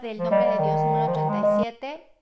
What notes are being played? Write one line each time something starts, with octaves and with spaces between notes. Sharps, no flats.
F3
G3 D#5
G3
D#3
F3
D#3
G#3
G#3 D#5